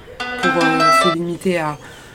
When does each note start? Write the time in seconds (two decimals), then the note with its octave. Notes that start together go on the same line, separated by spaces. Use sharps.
0.20 B3
0.43 C4
0.61 C4
0.80 E5
1.01 D5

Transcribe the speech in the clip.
pour euh, se limiter à,